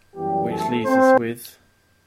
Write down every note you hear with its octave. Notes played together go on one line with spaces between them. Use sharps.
F#2 E3 G3 B3 G4
A3 A4
C4 C5